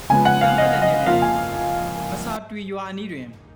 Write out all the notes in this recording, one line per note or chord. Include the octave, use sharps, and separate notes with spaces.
C#3 F3 G#3 B3 G#5
F#5
F5
D#5
D#5
F2 F3 A#3 F4 F5
G#5